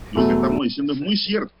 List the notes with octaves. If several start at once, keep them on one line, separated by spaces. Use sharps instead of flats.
E2 B2 F#3 A3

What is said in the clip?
Lo que estamos diciendo es muy cierto.